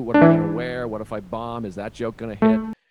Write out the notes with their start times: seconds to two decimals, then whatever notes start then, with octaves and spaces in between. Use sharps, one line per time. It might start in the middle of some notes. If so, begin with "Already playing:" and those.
0.14 D4
0.21 E3 E4
2.42 A3